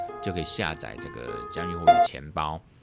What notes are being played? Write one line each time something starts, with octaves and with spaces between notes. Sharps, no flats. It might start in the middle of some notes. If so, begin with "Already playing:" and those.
Already playing: F4 F5
G#4
G#4
F4
F4
G#4
G#4
F4 F5